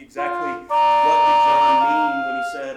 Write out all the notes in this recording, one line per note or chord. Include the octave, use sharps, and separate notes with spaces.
F4
D5 A#5
F5